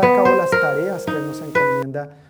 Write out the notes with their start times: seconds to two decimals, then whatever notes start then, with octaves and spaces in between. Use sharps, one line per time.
0.03 B3
0.25 C5
0.52 A#4
1.07 D#4
1.55 B4